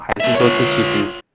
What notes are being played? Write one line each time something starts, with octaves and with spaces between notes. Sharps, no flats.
A#3 E5
F4 C#5